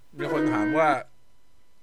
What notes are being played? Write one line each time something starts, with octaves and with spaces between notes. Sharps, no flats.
F4
E4
B4
D#4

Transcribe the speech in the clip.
มีคนถามว่า